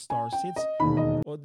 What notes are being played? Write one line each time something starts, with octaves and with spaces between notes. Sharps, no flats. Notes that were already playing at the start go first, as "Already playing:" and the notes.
G#5
G5
D#5
E1 D#2 D#3 B5
D#5